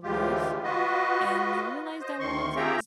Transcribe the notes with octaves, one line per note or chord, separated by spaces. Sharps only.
D2 A2 E3 G#3 F4 G4
F4 F#4 B4 D#5
C5 D#5
D2 D#3 C6 C#6
F4 G4 G#4 E5 G5 A#5